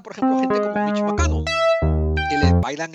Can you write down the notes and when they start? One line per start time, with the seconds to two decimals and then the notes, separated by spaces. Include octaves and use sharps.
0.22 C4
0.50 G#3
0.76 G#3
1.18 D#2
1.47 E5
1.82 D#2
2.17 G5
2.43 F2